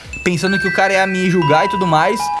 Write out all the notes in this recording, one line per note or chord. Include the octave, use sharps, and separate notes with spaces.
E7
G6
B6
E7
B5
G#5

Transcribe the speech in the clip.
pensando que o cara ia me julgar e tudo mais.